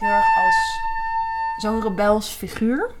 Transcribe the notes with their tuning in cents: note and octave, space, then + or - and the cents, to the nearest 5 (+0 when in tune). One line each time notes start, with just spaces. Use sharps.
A5 +25
A5 +35